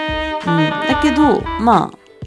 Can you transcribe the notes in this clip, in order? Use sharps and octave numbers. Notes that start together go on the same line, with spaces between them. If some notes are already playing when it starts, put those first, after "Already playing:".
Already playing: D#4
D4
D#4
D4
D#4
D4
D#4
D4
E4